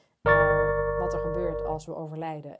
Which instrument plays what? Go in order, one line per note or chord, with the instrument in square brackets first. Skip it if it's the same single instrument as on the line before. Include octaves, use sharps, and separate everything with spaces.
[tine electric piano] G1 A#4 D5 C#6 A6